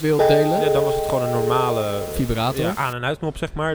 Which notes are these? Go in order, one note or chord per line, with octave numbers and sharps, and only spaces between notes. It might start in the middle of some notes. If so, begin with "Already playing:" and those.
G#4 A4 D#5 G5